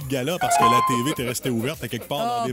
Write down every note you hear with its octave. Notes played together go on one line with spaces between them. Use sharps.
F#5
F5
G#5
C6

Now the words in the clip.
le gala parce que la TV était restée ouverte à quelque part dans Oh, des